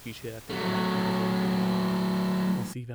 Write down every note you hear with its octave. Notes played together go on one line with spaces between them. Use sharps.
F#3 A3